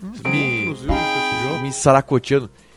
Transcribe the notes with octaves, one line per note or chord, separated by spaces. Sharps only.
F#3 G#3 C4 D7
C4 C#4 D#4 G#4 F5 G5 B5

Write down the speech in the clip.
me, nos viu, nos me saracoteando.